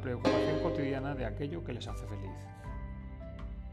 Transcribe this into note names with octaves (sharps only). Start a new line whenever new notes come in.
C4 D#4 G4 G#4 C5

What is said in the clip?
preocupación cotidiana de aquello que les hace feliz.